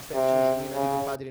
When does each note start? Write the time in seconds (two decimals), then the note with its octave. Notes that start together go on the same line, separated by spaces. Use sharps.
0.14 C3
0.74 C#3